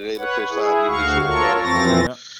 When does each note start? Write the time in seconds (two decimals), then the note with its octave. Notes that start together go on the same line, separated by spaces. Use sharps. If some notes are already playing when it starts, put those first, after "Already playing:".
0.18 B4 C#5 F#5
0.50 E4 G#4
0.87 D2 F#4 F5 C#6
1.26 F4 A4 A#4 C#5 C#6
1.63 F2 E3 C4 A6 A#6